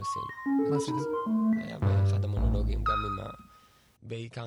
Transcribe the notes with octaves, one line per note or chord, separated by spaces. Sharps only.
C#6
C6
A#6
C#4
A4
B5
D#4
A#4
C6
A3
A3
B6
G2
A1
D#6